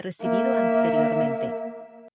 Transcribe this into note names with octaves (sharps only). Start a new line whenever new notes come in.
A#3 E5